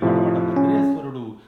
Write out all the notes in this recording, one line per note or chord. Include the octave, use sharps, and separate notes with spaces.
A2 C3 F3
C#4